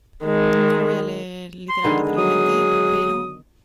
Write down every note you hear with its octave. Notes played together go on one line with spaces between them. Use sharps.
D#3 G#3
C6
D3 D#3 G#3 B3
F#3 D#6